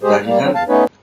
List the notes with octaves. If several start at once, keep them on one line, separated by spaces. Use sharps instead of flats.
G#3 G4 G#4 C5
G3 A#3
F#3 C4
E2 F5 A5
A3 B3 C#4 D#4 B4 C#5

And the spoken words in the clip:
دقیقا